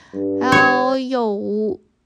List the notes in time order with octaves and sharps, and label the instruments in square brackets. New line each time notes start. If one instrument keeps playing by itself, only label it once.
[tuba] G2
[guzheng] C#5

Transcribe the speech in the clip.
还有有，